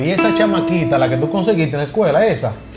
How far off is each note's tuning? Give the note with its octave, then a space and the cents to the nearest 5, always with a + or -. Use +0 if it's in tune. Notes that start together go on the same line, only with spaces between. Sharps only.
E4 +0